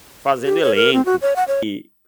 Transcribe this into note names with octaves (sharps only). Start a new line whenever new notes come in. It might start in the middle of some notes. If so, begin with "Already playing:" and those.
G4
C#5
A#4
C4
F#4
C#5
F#5
C#5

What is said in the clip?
fazendo elenco. E